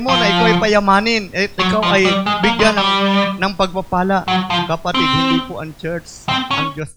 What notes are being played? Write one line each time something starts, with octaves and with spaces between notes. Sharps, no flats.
F3
F#3
F3
G3
G#3
A#3
G#3
G3
F#3
F3
C4
C4
C#4